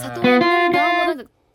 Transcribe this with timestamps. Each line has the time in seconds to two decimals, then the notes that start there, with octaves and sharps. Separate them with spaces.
0.24 B3
0.41 F4
0.74 F4